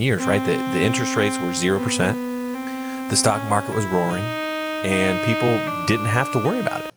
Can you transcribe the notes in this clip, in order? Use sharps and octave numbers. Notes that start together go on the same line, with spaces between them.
C4
B3
C4
C#4
E4
D#4
D#4
D4
D#4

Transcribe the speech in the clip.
years, right? The, the interest rates were 0%. The stock market was roaring and people didn't have to worry about it.